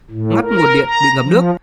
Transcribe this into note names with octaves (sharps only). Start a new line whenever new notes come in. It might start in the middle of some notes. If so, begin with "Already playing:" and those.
A2
A#4
A#5
F3